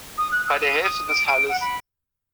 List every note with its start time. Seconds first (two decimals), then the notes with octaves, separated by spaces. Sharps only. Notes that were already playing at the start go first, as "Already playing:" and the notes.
0.18 D#6
0.32 F#6
0.48 E6
0.61 D#7
0.84 D#6
1.09 D7
1.27 D7
1.49 F#5
1.61 B5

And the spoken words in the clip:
bei der Hälfte des Falles